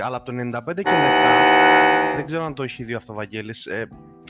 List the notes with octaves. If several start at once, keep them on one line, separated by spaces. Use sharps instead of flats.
D#2 E3 F#5